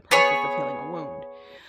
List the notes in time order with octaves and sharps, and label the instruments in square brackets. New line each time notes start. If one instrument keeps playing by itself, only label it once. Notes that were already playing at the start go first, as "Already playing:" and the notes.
[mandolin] B3 G#4 C#5